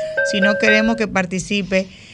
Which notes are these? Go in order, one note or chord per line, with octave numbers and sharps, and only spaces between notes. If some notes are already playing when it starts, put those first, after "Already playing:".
Already playing: D#5
C#5
C#5
C#5